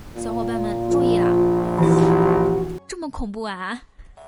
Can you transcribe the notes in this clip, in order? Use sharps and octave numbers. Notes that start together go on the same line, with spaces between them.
A#2
A#1 F4
E3 E4 F#4 G4